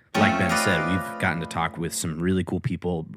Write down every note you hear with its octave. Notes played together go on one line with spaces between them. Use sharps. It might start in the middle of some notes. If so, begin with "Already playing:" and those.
F3 A3 C4 C#4
B4 D5 D#5 F5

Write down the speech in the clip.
like Ben said, we've gotten to talk with some really cool people.